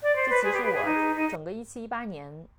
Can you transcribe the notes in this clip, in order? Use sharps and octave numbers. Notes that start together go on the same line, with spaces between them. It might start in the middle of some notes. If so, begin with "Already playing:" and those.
D5
C5
B4
G#4
G4
B4
G#4
D#4
D#4